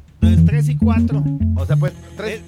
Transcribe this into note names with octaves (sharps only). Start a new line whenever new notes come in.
F2 A3
E3
D3
F2 A3
A#3
D3 C#4
C#4
F2 A3
D3